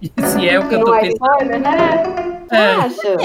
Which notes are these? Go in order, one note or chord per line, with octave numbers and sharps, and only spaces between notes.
C#4
C#2 B2 F#3 D4
D4
C#4
D4
C#4
C#4
D4
E4
C2 B2 G3 D#4
E4
F#4
F4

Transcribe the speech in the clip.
se é o que, que eu tô não pensando. É spoiler, né? É.